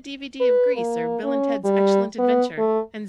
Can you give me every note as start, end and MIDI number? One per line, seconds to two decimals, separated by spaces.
0.40 0.76 71
0.76 1.18 58
1.23 1.55 61
1.65 2.03 55
2.19 2.44 59
2.58 2.80 57